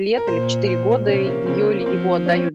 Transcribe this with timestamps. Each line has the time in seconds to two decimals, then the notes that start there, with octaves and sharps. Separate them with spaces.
0.17 A#4
0.27 A#2 C5
0.67 C5
1.06 C3 C#4
1.26 A#3
1.46 C#3 C4
1.81 A#3
1.86 F3 C4
2.26 C#4
2.33 C4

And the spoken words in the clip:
лет или в 4 года ее или его отдают